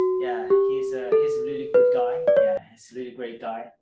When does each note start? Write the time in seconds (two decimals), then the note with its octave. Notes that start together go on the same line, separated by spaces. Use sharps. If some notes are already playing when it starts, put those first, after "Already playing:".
Already playing: F#4
0.50 G4
1.12 A4
1.74 B4
2.28 D5
2.37 C#5